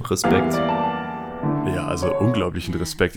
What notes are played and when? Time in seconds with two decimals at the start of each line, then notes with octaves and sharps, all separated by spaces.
0.24 E2 E3 G3 A#3 E4 F5
0.53 D5
0.69 A5
1.43 D3 A3 E4
2.02 C#5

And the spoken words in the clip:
Respekt. Ja, also unglaublichen Respekt.